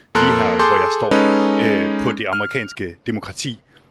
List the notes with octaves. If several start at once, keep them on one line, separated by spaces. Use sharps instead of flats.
F2 A#3 A4 A#4 C6 F#6
G#4 A4 C6 D6 G6
G#3 C#4 D#4 A4 B4
F6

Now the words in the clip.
lige her, hvor jeg står, øh, på det amerikanske demokrati.